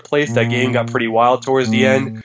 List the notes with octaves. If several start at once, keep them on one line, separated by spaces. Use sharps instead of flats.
A#2
A2